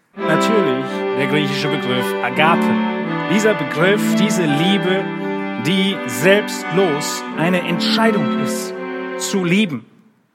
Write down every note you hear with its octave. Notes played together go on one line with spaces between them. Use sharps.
G3 C4 E4
G3 D4
G3 D4 F#4
B4
F#3 A3 D4 C5
E3 B3 D4
E3 A3 D4 D5
E5
E3 G3 D4 G5
G3 D4
G3 B3 D4
F#3 B3 D4 F#5
D3 F#3 A3 C4
F#3 A3 C4 E5
F#3 C4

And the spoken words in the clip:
natürlich der griechische Begriff Agape. Dieser Begriff, diese Liebe die selbstlos eine Entscheidung ist, zu lieben.